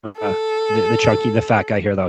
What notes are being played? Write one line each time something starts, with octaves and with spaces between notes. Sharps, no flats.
A4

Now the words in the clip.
uh, the the chunky, the fat guy here though.